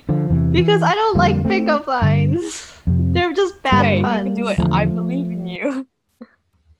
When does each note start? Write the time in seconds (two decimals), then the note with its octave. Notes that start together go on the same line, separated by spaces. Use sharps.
0.09 D3 F3
0.29 E2 C3 E3
0.58 E3
1.15 F2 D3 G3 A#3
1.44 A3 C4
2.02 G2 D3
2.87 F2 C3
3.72 G2 D3 G3 A#3
4.58 E2 D3 F3 A3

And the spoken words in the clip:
Because I don't like pickup lines. They're just bad okay, puns. you can do it. I believe in you.